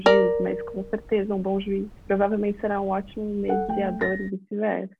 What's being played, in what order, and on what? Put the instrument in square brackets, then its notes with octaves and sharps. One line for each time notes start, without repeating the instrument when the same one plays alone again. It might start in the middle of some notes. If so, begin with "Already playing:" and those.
[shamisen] A#4 D5
[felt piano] A4 F#5
A3 G5
A6 A#6